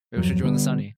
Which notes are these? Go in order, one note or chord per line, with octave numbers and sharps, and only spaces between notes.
E2 G2 F3 F#3
D3 G3 B3